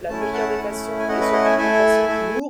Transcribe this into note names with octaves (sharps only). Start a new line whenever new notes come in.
A3 C#4 E4 A5
G#5
F#5 A5
A3 C#4 E4
G#5
A3 C#4 E4 D#5 F#5
B4 D#5
D#5 F#5
E5 G#5
A3 E4 A4 E5 G#5
A3 E4 A4